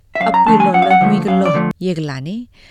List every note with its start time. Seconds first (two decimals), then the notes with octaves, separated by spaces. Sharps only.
0.15 E5
0.20 F#2 F5
0.34 A#5
0.47 D3 F3 A3 A5
0.60 G#5
0.74 F#2 F#5
0.82 F5
0.91 F#5
1.01 D3 F3 A3
1.27 F#2 F5
1.45 D5
1.54 D3 F3 A3